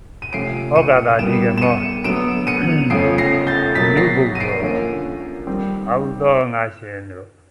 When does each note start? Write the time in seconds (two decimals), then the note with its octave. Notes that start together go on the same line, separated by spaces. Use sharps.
0.22 D#7
0.33 C3 F3 A3 C#4 C7 D7
0.76 C#7 D#7
1.19 A#2 G3 B3 D7 E7
1.58 E7
1.62 C#7 D#7
2.04 D3 F#3 B3 D7 E7
2.47 C#7 D#7
2.90 F2 C#3 F3 A3 C#4 C7 D7
3.18 A#6 C7
3.47 G6 A6
3.75 B2 F#3 A#3 A6 B6
3.97 A#6 C7
4.35 D#7
4.40 C7 D7
4.61 D3 F3 A#3 C#4
5.47 D#3 G3 C4